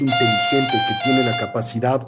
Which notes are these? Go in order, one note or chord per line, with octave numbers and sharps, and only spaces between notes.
F5
G5
F5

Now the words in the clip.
inteligente, que tiene la capacidad